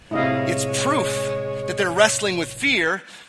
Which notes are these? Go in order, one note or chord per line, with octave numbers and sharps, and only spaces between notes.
A2 C3 G#3 E4 C#5 D#5 F5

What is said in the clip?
It's proof that they're wrestling with fear